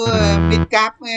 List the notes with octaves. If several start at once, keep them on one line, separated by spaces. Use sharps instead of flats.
A#2
F#2
E2